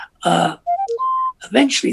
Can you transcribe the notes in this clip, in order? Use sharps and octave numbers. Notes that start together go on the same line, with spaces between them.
F5
G5
A#4
C6